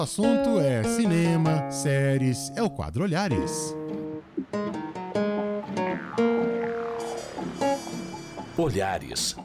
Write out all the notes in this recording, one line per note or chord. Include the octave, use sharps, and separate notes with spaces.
C#4
A#3
G#3
F#3
C#3
D#3
G#3
D#3
F#3
G#3
F#3
A#3
C#4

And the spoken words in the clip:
assunto é cinema, séries, é o quadro Olhares. Olhares,